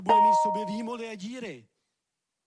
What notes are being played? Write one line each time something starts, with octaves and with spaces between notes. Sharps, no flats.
D#5 A#5